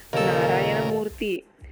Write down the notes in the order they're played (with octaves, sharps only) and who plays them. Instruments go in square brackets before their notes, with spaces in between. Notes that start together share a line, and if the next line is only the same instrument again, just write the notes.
[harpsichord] D#2 A4 [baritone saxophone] A#2 [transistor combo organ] C#3 A#4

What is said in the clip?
నారాయణమూర్తి.